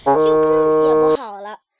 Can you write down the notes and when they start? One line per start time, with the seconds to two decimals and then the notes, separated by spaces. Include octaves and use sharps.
0.06 C#3
0.15 D#3